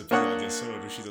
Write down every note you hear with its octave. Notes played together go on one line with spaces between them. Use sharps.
A#3 D4 C#5 F#5 D#6